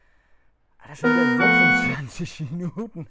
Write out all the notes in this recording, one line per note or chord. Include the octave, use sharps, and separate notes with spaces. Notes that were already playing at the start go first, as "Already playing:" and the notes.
B3 A#4
F3 A3 B3 F#5 C#6